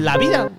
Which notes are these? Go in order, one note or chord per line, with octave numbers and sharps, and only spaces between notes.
C#3 C5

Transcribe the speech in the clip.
La vida.